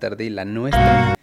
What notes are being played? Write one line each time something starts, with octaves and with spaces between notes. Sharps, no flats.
B1 G2 A#3 F#4 F5